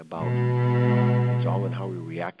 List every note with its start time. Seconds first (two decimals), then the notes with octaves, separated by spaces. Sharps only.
0.18 B2 G#3